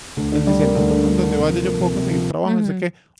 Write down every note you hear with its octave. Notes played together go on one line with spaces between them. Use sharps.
D2
D3
G3
A#3
D2
D3
G3
A#3
C3
F3
A#3
C3
C3
F3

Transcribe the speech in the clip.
Él dice, no, no, no, en donde vaya yo puedo conseguir trabajo, no sé qué.